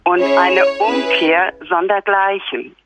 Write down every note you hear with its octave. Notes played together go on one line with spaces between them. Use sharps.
C#4 E4 G#4 C#5
C#5
C#4 E4 G#4 B4